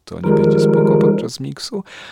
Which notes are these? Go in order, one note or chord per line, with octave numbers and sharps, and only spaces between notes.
D#3 F3 G3 G#3 A#4